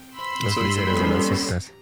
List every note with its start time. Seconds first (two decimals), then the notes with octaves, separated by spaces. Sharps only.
0.14 B5 C6 E6
0.85 G3 B3 C#4 A4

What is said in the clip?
los Eso líderes de las sectas.